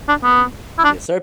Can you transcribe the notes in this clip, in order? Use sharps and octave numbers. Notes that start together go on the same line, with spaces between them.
D4
B3
E4
D4